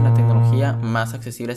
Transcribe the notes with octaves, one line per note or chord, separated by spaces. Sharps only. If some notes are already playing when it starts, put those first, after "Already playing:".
Already playing: A#2